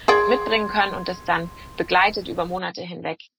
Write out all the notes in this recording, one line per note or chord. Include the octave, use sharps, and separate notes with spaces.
G#4 D5 G5 C6 G#6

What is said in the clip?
mitbringen können und das dann begleitet über Monate hinweg